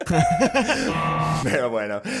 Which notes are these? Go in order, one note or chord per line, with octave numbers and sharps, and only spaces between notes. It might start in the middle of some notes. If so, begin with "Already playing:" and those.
F5 F#5
D#2 E3